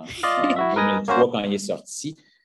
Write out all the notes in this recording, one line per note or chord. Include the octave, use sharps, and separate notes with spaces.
F4 D5 D#5 F5
E4 F#4 E5
A#4 B4 D#5 G#5 A#6
A#3 C#4 F#4 C5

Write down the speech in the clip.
en, 2003 quand il est sorti.